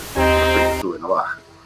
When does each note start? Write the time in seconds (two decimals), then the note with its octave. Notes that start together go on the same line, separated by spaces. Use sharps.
0.16 D#2 C4 D#4 G4 G#6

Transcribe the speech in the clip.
los precios suben o bajan.